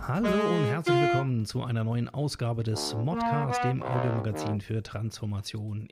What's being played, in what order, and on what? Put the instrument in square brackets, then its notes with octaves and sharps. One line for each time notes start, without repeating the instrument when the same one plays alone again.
[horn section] G#3
F4
[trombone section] D2
A#3
B3
C2
D#2